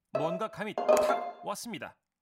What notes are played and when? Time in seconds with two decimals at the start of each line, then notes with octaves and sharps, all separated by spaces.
0.15 E5
0.78 F5
0.89 D#5
0.93 E5
1.09 F5